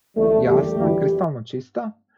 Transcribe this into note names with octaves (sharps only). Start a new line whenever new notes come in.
C#2 C#3 E3 G3 A3
F#1 E2 D3 G3 G4
G1 F#2 E3 G3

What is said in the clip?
jasna, kristalno čista,